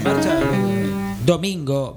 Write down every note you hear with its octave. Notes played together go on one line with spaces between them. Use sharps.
C#3
D#4
E4
C#3
G3